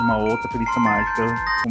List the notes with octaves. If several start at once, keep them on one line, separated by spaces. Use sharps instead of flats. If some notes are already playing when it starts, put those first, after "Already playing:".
Already playing: A#5 F6
D7
A5 C6 F6 C7
A6
G6
A6
C6 D#6 G6 A#6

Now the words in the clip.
uma outra perícia mágica